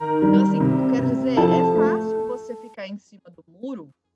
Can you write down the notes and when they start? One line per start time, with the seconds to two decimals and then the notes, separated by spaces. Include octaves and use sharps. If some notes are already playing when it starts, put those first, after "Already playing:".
Already playing: D#3 A#4 A#5
0.22 G3
0.60 C3
0.99 C3
1.37 F3 A4 A5
1.76 A3